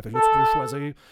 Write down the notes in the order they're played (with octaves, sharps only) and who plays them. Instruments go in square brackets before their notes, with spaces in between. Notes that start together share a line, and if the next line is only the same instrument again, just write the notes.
[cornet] A4